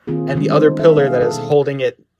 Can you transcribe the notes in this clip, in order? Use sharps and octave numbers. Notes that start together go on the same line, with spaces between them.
D#3 A#3 C4 F4 G#4
D#3 E3 G3 G#3 C#4 D4
D#4 C5
A4 E5
B3 G#4 F5
B2 A4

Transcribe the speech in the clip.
And the other pillar that is holding it